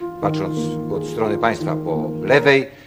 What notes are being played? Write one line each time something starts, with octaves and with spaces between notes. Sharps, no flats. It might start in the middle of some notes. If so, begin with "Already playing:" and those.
Already playing: F4
D#3
A#3
G#4
F4
D#3
A#3
A#4